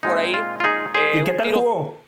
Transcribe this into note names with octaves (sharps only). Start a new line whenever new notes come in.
A#2 G#3 C4 D#4
F4
F4
D#4 G#4
G#4 C5